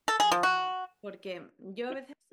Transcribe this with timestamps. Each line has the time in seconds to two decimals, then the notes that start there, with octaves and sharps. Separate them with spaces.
0.08 A4
0.20 G#4
0.31 F3
0.43 F#4